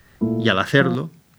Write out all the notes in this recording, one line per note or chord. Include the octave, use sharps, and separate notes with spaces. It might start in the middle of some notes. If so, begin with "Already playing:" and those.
A#2 A3 E4
F3